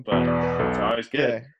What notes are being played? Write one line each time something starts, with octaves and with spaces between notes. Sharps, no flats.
E2 B2 B4
D5
B4
B1 B2 A4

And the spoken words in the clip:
but it's always good.